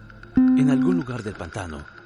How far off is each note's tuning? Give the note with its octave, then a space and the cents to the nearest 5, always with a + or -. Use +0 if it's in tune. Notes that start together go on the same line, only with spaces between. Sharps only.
C4 -30